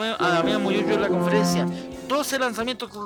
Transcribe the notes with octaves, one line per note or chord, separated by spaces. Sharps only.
E3 F4
C4
E3 F#3
A3
F3 F4
C4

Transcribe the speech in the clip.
a Damián Muñoz en la conferencia. 12 lanzamientos